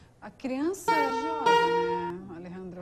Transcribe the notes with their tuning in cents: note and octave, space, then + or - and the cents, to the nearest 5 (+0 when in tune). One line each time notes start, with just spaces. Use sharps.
A#4 -40
A#4 +10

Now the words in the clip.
A criança é religiosa, né, Alejandro?